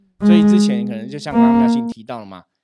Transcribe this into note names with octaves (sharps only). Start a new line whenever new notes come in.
G#3
A#3